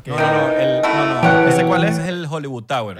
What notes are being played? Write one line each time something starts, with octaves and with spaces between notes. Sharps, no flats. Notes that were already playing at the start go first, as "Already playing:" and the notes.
D#3 E3 D#4
A3 E4 F#4
E3 G4 C#5 F#5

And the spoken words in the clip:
Que... No, no, no, el, no, no, no. ¿Ese el- cuál es? Ese es el Hollywood Tower.